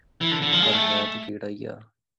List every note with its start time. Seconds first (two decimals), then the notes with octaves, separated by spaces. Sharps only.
0.21 E3
0.32 D3
0.42 D3
0.52 F3
0.62 G#3
0.73 A3